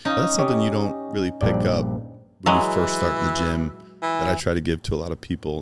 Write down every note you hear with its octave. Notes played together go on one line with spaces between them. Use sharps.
C#4 D#4
G4 C#5 D#5
A#1 G2 D5
E3 F#3 G#3
E3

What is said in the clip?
That's something you don't really pick up when you first start in the gym. That I try to give to a lot of people.